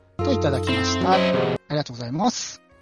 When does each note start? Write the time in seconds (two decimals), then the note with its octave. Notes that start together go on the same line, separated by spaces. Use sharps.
0.19 F#2 D#4 F4 A4 E6
0.69 C4 E4
1.01 F#3 C#4
1.13 E4 C5 D#5
1.33 B1 E2 G4 G#4 D#5